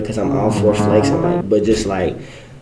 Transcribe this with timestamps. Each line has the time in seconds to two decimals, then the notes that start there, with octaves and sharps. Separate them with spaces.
0.24 C#3
0.33 C3
0.40 A#2
0.50 G#2
0.57 G2
0.68 G#2
0.79 G#2
0.91 G#2
1.01 C#3
1.13 E3
1.24 F3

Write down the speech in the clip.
Because I'm all for flexing. Like, but just like